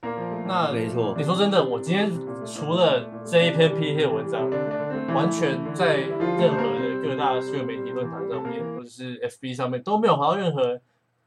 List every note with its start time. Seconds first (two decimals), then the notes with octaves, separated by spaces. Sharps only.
0.03 A#2 A#3 A#4
0.17 F3
0.31 A3
0.45 A#2
0.60 A#2
0.73 F3
0.87 A3
1.01 A#2
1.15 C3 D4
1.29 E3
1.43 G3
1.58 C3
1.72 C3
1.86 E3
2.00 G3
2.13 C3
2.27 A#2
2.41 A3
2.55 A#2
2.70 A3
2.84 A#2
2.98 A3
3.12 A#2
3.25 A3
3.39 C3 D4
3.54 E3
3.68 G3
3.82 C3
3.95 C3
4.10 E3
4.24 G3
4.38 C3
4.52 D3 D4
4.66 A3 D4
4.80 D3
4.90 A3 C4
5.08 D3 E3 E4
5.22 A3
5.36 D3
5.51 A3
5.65 D3
5.78 G3
5.92 D3
6.06 G3 E4
6.20 D3 F3 F4
6.34 G3 A3 A4
6.48 D3 C5
6.57 G3 A#3 A#4
6.76 C3 C4 C5
6.91 G3
7.04 C3
7.19 G3
7.33 C3
7.46 G3
7.61 C3
7.75 G3
7.89 C3
8.03 E3
8.17 G3
8.31 C3 A4
8.45 C3 A#3 A#4
8.59 E3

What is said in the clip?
那没错，你说真的，我今天除了这一篇 P T 的文章，完全在任何的各大新闻媒体论坛上面，或者是 F B 上面都没有发到任何